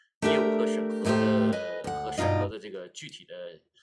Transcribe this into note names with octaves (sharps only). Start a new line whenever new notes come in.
A3 D4 G4 A#4 E5
D#2 A2 A3 C#4 G4 C5
B4 D#5 G#5
D2 F#5
G2 B2 D#4 F4 D#5